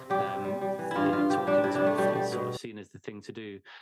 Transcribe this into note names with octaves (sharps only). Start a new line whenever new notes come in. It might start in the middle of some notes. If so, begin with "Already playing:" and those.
Already playing: C3
G3 G4
C3
G3
G3
E3
G2 E4 F4
G2 F4
C3 G4
G3 D4
C3 E4
D4
G3
A3
B2 G3
G3
B2